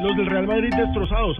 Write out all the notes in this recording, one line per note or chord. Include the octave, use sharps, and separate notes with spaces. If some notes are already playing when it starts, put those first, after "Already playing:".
Already playing: E5 G5
C4
C4
C4
C4 E5 G5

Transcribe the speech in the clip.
Los del Real Madrid destrozados.